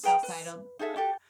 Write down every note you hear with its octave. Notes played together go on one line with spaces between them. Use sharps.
G#4 B4 G5 A#5
B4
D#4 G#4 A4 E5
F#4 G4 A4